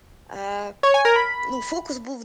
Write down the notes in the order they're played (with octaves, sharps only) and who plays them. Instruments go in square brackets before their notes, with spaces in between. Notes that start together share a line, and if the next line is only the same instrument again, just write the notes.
[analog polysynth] C#5
G#5
A#4
B5